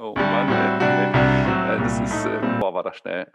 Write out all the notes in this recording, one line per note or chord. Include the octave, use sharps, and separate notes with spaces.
D2 D3 G3
A2 G3 C4 F#4
C3 G3 D4 F#4
C2 C3 G3 D4 F#4
A2 F#3 C4 F#4
C2 A#2 G3
A2 A3 D#4
A#2 G3 C4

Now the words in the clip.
Oh Mann, ey. Ja, das ist, äh, boah, war das schnell.